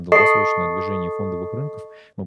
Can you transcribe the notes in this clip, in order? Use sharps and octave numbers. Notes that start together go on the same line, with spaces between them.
A4 D#5 C#6 C7